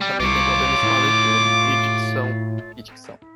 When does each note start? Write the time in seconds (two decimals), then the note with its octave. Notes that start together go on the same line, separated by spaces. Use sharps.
0.02 G3
0.20 C2 F4 C#5 D6
0.83 A2